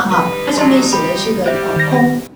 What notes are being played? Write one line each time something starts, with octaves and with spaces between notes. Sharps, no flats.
D3 G3 D#4 B4
F#3 A5 C6
G4 B5
G3 G4 C5 E5
D#3 A#6